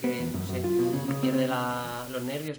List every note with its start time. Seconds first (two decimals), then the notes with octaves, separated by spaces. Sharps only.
0.04 B3
0.19 E2
0.34 F#2
0.49 F#2
0.64 F4
0.79 B2
0.93 C#3
1.08 C#3
1.23 C4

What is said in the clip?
que, no sé, pierde la- los nervios